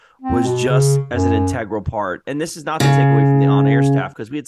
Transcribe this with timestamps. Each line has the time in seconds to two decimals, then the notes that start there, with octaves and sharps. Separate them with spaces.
0.22 C4
0.44 B2
0.68 C#3
1.11 F#2
2.80 C#3